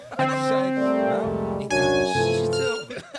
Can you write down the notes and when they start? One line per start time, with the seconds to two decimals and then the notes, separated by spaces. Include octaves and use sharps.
0.19 D3 C4 C5
0.77 A#2 G3 A3 D5
1.23 F1 C2 F2 G#3
1.70 E1 C2 F#2 D4 F#4 C#5 G#5
2.15 G2 C3 E3 F3 A3 C4 A4
2.53 F6